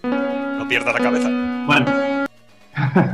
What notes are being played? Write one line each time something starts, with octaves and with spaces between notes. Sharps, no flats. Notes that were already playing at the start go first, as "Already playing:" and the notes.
B3
C#4
B3
C#4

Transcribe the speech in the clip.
No pierdas la cabeza. Bueno.